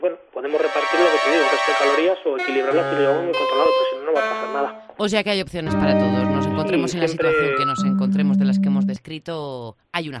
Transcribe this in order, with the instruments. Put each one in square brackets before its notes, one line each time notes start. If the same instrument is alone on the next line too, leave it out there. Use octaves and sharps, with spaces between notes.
[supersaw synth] C#5 D5 E5 G5 A#5 C#6
[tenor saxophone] F#4
C#3
C5
A3
[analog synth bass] G2 [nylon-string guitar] G3 [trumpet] D#4 [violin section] G4 D#5
[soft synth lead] F6
E6
G3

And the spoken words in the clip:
bueno, podemos repartir lo que te digo, el resto de calorías o equilibrarlas si lo llevamos muy controlado, pero si no, no va a pasar nada. O sea que hay opciones para todos. Nos encontremos en la situación que nos encontremos de las que hemos descrito, hay una